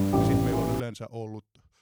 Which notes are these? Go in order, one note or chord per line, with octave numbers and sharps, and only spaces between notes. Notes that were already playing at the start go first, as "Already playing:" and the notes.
Already playing: G2
A1 G4
A1
E3